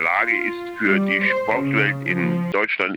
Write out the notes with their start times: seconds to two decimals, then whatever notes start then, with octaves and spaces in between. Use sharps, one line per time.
0.17 F4
0.84 G3
1.24 C5
1.54 C#3
2.03 F3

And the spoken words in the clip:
Lage ist, für die Sportwelt in Deutschland